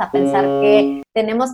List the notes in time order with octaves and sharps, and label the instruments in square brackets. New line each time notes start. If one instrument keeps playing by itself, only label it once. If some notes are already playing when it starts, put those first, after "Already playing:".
[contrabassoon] C#3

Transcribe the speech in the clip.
a pensar que tenemos